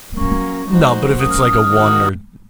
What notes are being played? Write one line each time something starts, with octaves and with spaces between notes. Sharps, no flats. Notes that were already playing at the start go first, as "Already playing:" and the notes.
F#3 A#3 C#4 C#6
F3 G#3 D#4 F#4 C5
F#3 A#3 C#4 D#6
F6
D#6
F6
D#6
D#3 A#3 D#4 F#4 A#4 F6
D#6